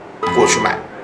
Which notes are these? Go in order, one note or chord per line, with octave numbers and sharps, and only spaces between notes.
F2 A4 B5 D#6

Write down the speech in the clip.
我去买，